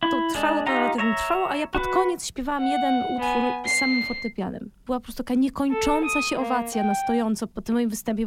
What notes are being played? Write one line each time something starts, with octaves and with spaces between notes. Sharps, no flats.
E4
G#3 D4
D#4 F4 G4 A#5
C#5 E5 A#5
F#4 B4
F#5
B3 G#5
C7
A4
D#6
A#3
G5